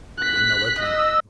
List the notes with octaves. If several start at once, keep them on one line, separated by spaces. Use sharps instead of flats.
F#6 B6
D#5 E6